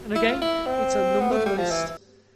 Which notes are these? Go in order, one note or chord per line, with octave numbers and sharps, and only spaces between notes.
E4
F4
E4
C4
B3
A3
G3
F3
E3